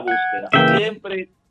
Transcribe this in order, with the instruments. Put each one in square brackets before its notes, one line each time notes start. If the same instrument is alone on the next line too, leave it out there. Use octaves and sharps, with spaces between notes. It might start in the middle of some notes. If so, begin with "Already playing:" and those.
[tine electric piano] F#5 G#6
[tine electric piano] C#3 E3 A#3 [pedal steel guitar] E5 G5